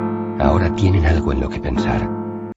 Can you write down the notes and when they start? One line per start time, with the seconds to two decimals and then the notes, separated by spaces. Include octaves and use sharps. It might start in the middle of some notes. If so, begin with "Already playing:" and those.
Already playing: G#2 F3 A3
0.42 G#2 F3 A3
1.10 G#2 F3 A3
1.76 G#2 F3 A3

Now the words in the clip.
Ahora tienen algo en lo que pensar,